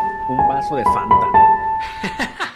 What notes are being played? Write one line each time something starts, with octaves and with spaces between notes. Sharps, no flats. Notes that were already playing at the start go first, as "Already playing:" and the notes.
Already playing: A5
G#5
B5
B5
A5